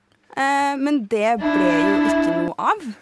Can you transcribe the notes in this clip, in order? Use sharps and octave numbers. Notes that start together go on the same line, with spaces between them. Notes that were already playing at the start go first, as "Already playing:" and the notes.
D4 E4